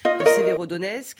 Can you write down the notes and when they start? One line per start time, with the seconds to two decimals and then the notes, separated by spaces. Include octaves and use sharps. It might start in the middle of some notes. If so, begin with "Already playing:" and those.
0.05 F4 D#5
0.20 C#5
0.26 A#4 D#5